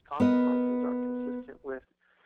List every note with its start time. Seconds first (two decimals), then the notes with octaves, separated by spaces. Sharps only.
0.20 B3 A#4 D#5